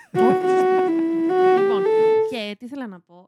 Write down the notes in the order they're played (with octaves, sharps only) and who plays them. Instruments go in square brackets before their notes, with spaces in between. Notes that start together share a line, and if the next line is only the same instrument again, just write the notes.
[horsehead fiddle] F#4
F#4
E4
F#4
G4
A4